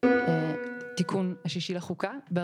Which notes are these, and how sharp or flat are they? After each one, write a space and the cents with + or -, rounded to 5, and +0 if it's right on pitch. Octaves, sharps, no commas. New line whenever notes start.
B3 -20